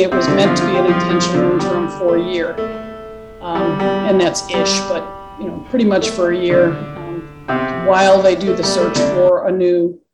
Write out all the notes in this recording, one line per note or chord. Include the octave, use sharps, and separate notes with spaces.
C3 C4
D3 D4
F3 F4
F4
G4
F3 F4
F3 F4
D3 D4
G3
A3
A3
G3
G3
G3
A3
D3 D4
C3 C4
A3
G3
A3
D3 D4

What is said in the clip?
it was meant to be an intentional interim for a year. Um, and that's ish, but you know, pretty much for a year um, while they do the search for a new